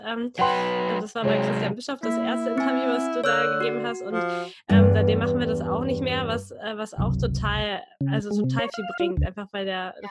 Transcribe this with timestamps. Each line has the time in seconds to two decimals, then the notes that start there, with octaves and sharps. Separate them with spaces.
0.39 F#3 B4 F#5 G5 C6
1.24 C3 F#3 G#3 C#5
2.03 A#3 E4
2.58 C4 G#5
3.24 D3 C#5 E6 F#6
3.61 F#4
4.13 F3
4.69 E2 G2
6.98 G1 C#2 C3 F#3
8.01 C#3
8.31 G#3
8.44 C3
8.59 C#5
8.74 F5
9.00 F4
9.17 D2